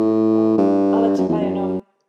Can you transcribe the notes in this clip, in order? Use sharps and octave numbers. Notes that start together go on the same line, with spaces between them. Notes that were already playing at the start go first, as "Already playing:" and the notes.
Already playing: A2
G2
F#2
E2
F#2